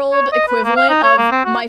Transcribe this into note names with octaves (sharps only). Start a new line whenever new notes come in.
C#5
D#5
B4
A#3
F5
D#4
C#5
A#3
C4
F#4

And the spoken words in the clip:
old equivalent of my